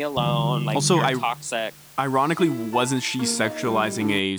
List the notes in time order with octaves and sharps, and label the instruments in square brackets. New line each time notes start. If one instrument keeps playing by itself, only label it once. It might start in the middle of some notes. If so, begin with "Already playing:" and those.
[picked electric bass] D3 E3 G3
[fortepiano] E4
A5
A#3
D#4
G3
D3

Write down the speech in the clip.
alone. Like Also, I- toxic. Ironically, wasn't she sexualizing a